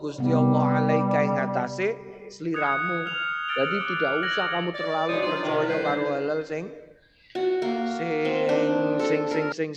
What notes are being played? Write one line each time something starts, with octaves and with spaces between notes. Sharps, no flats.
C3 G3 B3
D#6 F#6 G#6 C#7
F6 F7
E6 F6 A6 C#7 D7 G7
D6 F#6
F6 F#6 G#6 A#6 F#7
D5
C#2 B2 F#3 C5 C#5 D#6
D4 D#4 F4 D5
C3 D#3
D3 E3 G3 E4 B4 C5
D4 D#4 C5
F#4
A#3
C4
D4
A4
A#4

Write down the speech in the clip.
Gusti Allah alaika ing atase sliramu. Jadi tidak usah kamu terlalu percaya karo halal sing sing sing sing sing